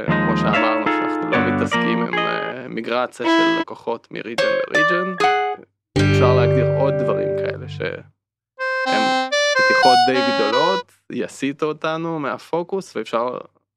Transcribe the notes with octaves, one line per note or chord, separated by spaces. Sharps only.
D#2 F3 G#3 D#4
D#4 C#5 D5 E5 F5
D#4 F4 G#4 A4
G2 D3 B3 F#4 C#5 D5
F3 A#3 A#4 D5
G#4 D#5
E4
C5 C#5
D5
G#4 F#5
G2 D3 G3 G4
C5
C4
D5
C5
F#5
C#4
B4